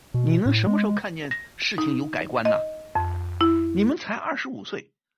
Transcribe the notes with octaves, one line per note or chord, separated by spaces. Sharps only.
B2
A2
G#3
A#6
D#4
D#5
F2
E4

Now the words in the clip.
你能什么时候看见事情有改观呢？你们才二十五岁，